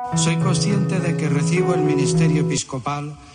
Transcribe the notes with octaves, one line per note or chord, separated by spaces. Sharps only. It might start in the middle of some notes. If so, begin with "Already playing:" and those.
Already playing: B3
E3
C#3
C#3
C#3
E3
F#4
E3
E3